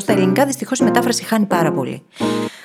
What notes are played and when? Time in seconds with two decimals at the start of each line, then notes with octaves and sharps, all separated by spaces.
0.08 C3 G3 D4 G4
0.80 A#2 F3 C4 F4 A#4
1.51 F3 G#3 C4
2.20 A#2 G#3 D#4 A#4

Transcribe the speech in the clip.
Στα ελληνικά δυστυχώς η μετάφραση χάνει πάρα πολύ.